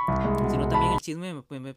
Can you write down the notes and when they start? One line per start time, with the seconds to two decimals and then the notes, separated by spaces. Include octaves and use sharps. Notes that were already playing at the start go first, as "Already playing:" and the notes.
Already playing: B5 C#6
0.08 C2
0.24 G#3
0.41 B2
0.57 C2
0.74 A5 B5